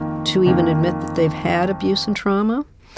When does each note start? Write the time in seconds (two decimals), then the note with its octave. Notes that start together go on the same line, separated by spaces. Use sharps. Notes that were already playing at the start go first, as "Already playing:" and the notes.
Already playing: F2 D#3 A#3
0.46 F2 D#3 A#3